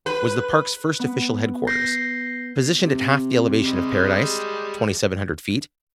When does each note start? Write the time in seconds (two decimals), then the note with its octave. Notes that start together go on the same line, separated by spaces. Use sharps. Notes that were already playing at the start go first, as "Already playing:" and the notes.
0.06 B4
0.99 B3
1.67 G6 A#6 C7
2.81 C3
3.64 G3 G#3